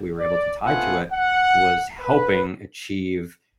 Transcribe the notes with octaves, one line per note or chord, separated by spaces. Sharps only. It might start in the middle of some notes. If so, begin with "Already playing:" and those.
D5
A3 B3 C4 F4 F#5 G#5
F#5
B4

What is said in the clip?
we were able to tie to it was helping achieve